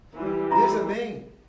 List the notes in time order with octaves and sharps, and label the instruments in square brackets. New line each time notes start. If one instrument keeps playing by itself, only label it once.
[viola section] E3 G3
[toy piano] F4 A#5 B5